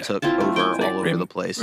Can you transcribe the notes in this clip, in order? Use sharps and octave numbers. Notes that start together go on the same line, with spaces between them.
C4 E4 F4 A5
A3
G5 G#5
D5